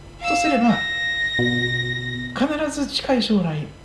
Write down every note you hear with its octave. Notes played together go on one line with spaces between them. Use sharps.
F5 E6
A#6
B2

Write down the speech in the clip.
とすれば必ず近い将来